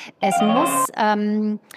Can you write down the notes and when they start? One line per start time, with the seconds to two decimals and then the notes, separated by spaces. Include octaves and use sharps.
0.23 G5
0.32 F5
0.36 F2 D#5
0.49 C#5
0.56 C#3 C5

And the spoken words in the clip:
es muss ähm,